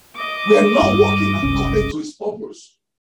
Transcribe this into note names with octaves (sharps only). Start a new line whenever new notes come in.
D#5 D6
G2
F#1 C2 C#4